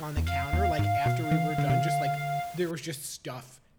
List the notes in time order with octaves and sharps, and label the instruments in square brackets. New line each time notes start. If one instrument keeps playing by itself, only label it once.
[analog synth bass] E2
[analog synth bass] F2 [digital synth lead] F5
[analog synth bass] E2
G#2
B2
E3
D3
C3
D3